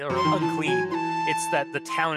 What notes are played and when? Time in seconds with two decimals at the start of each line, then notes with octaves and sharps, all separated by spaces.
0.10 F#2
0.17 C6
0.25 D#3
0.41 E3 A5
0.66 F#3 G#5
0.91 E3 A5 C6
1.89 C6